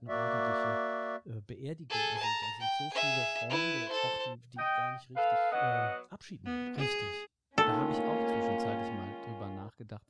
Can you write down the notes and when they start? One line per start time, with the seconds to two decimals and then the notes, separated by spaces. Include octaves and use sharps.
0.08 A#3 F#4 D5 E5
1.90 G#4 A4
2.18 A5 A#5
2.60 G5
2.93 G#4 E5
3.50 E4 B4
3.88 A4 C5
4.58 D#5 G5
5.16 A4 B4 F5
5.52 F#3 B3 D#5 F#5
6.45 B3
6.78 G#4
7.58 A2 D#3 G#3 A#3 C#4 F4 A4